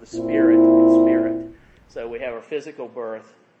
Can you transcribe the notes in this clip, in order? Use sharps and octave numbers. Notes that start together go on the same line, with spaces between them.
A#2 C4 E4